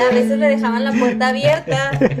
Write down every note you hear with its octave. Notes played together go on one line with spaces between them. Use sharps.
A3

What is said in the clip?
a veces le dejaban la puerta abierta